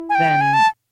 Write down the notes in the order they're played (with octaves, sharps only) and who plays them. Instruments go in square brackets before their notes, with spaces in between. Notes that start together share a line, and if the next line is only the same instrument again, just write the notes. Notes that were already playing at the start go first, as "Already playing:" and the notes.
Already playing: [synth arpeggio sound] E4
[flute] G#5
G5
G#5
A5